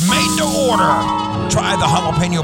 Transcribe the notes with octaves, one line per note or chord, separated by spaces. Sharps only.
G#1 F#2 D#3 B5 D#6
A#5 C#6
G#5 B5
A#5 C#6
F2 F3 G#3
A#5 C#6
G#5 B5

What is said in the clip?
Made to order. Try the jalapeno